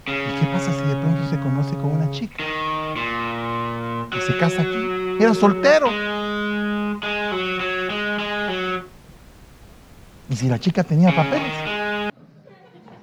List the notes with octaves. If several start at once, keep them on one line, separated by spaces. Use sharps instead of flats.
C#3
D#3
A#2
F#3
G#3
G#3
F#3
F#3
G#3
G#3
F#3
C#3
D#3
G#3